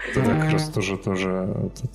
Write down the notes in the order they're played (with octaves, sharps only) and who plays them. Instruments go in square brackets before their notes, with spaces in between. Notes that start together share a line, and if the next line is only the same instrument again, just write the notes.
[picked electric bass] C3
A#3
D#3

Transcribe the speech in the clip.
Это да, как раз тоже, тоже